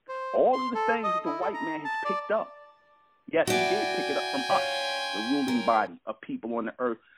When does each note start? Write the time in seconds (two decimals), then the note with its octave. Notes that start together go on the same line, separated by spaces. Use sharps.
0.09 C5
0.53 C6
0.75 A4
1.04 D#5
1.25 E4
1.41 A4
1.54 A#5
1.84 A5
2.05 D5
3.47 E4 F#4 D5 G5 G#5
4.49 C#4 F4
5.48 A#4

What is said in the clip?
all of the things that the white man has picked up, yes, he did pick it up from us, the ruling body of people on the earth